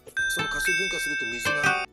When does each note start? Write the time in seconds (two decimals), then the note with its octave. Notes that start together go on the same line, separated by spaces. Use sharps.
0.17 G6
0.39 A4
0.65 G6 C#7 E7
1.45 C5 D5
1.63 F#4 G4 D#6 D#7